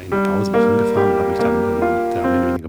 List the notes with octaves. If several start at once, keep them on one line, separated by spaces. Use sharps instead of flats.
G3
A#3
G4
A#3
F4
C4